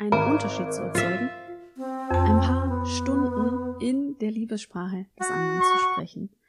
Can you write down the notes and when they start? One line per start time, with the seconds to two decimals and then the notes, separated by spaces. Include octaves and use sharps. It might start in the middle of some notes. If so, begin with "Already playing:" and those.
0.12 G#1 A#4 A#5
0.95 F4 E5
1.77 C4
2.11 F2 A5
2.69 B3
5.20 F#4
5.61 C#6